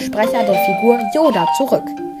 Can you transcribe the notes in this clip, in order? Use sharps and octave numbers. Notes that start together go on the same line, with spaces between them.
G4
F5
G5
C6
A#5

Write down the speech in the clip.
Sprecher der Figur Yoda zurück.